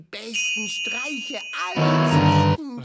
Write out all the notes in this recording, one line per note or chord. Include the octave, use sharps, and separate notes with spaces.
D#7 F7 F#7
D#3 B3 E4 F#4 C#5 F6
G2 D3 B4 A#5